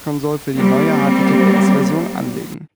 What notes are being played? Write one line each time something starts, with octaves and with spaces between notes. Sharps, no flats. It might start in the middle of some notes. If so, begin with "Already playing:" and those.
G3 A#3 C4